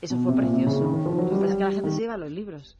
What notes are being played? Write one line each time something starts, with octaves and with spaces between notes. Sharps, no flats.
B2
C3
A#2
C3
C#3
D#3
D#3
F3
F#3
G3
D#3